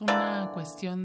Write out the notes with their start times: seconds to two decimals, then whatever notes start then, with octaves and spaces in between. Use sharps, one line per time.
0.08 D3 E3 A#3 D5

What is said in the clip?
una cuestión